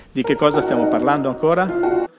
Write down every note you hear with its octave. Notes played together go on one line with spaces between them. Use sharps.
A#4
F#4
D#4
D#4
F4
F#4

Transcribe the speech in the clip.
Di che cosa stiamo parlando ancora?